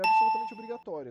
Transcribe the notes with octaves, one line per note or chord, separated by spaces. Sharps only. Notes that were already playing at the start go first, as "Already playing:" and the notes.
A5